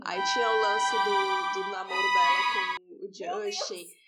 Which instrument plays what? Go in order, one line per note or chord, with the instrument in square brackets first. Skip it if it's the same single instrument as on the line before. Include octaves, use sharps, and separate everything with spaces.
[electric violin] G5 B5
[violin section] D6
B5 D#6
[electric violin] C#5